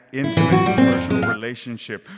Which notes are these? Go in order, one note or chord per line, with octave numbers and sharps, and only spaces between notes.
E4
E3
F#4
G3
C4
F2
G#3
F5